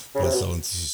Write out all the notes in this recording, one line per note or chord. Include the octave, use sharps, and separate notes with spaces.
C#3
C3
B2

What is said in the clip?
predsa len si